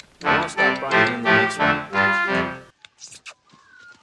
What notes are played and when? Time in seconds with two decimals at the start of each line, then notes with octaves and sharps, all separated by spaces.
0.23 F2 D3 F3 A3
0.56 C3 G3 A4 D5
0.90 A2 F3 A3 G4 C5
1.24 A2 F3 A3 G4
1.58 F2 D3 A3
1.92 G2 G3 F4
2.27 F2 C3 G3